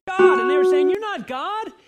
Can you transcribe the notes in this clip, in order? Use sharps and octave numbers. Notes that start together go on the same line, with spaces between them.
F#4